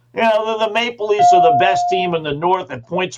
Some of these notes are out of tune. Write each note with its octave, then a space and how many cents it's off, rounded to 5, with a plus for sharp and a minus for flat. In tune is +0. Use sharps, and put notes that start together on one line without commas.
F5 +25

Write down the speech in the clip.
You know, the, the Maple Leafs are the best team in the North at points